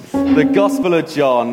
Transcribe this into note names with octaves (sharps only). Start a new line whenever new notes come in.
C#4
C4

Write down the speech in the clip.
The Gospel of John.